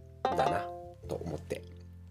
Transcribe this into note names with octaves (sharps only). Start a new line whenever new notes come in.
C4
F3
C4
F3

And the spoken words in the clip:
だなと思って。